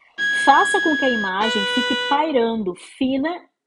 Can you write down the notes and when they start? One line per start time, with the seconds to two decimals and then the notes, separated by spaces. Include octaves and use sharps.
0.19 G#6
1.41 B4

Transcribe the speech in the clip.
Faça com que a imagem fique pairando, fina